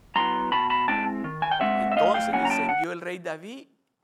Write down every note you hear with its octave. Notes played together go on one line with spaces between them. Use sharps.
F#3 B3 E4 A#5 C6
B2 A5 B5
A5 B5
G#3 C4 E4 G5 A5
D#3
G#5
G5
G#3 C4 E5 F#5
E5
A2 D#5 F5
F5 G5
F#3 A#3 C#4 E4 F#5 G#5
A#5
G5 A5
F#5